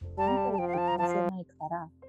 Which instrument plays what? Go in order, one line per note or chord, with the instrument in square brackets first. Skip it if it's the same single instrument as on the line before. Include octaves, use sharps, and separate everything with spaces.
[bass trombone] G3 [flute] A5
[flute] A#5
A5
A5
[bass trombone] F3 [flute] G5
[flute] F5
G5
A5
A#5
[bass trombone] F3 [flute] A5
[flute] F5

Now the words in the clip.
仲良く暮らせないから、